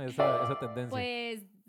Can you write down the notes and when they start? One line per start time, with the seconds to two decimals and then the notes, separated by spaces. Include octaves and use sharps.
0.19 D5 E5 F5